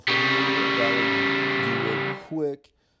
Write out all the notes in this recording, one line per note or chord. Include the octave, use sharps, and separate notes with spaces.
C#3 G3